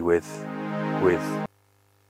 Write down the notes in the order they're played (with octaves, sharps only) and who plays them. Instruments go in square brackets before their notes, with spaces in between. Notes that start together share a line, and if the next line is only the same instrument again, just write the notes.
[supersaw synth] D#3 G#3 C4 D#4